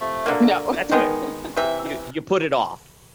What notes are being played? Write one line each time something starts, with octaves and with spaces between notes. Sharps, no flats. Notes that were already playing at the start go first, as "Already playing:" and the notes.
Already playing: C3 F3 A3
D3 F#3 A#3
D#3 G#3 B3
C3 E3 E5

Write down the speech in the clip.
Okay, No. that's good. You, you put it off.